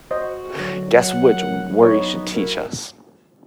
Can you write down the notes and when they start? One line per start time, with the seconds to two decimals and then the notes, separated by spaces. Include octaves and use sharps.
0.11 F#4 C5 D#5
0.56 D3 F#3
0.96 F#3 F#5
1.32 A#4
1.83 B3 D#4 C#5
2.33 E4 F#4 A#4 E5